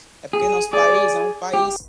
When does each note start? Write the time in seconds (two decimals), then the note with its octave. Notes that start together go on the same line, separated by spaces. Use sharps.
0.33 G#4
0.73 G#4 D5
1.54 G4